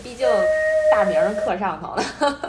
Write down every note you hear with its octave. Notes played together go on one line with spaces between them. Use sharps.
D#5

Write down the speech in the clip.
毕竟大名刻上头了，